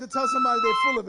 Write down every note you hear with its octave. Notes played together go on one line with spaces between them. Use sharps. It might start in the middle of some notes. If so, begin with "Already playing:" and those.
E6
C6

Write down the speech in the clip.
to tell somebody they're full of